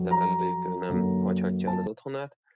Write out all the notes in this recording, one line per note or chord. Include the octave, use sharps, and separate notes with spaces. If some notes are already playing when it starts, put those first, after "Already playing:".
Already playing: F2 F#3
A#5
F#2 D3 F#3 A#3
A5